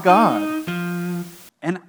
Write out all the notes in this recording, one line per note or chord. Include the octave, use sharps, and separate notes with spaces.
D#4
F3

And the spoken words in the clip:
God. And,